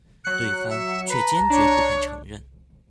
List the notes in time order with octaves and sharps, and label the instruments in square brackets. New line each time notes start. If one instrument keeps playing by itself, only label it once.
[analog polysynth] F#3 C#7 [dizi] F#6
[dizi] E5
[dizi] B4 [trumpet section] A5 A#5
[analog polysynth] D4 [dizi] C#5